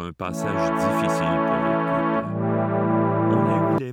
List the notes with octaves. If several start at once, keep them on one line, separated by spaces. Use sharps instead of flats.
E3 A3 C#4
A2 E3 G3